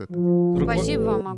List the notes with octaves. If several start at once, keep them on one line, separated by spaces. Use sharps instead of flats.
F3
A1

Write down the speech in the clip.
это. Руко- Спасибо вам